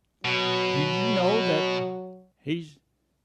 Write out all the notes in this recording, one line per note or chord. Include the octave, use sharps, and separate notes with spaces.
B2 F#3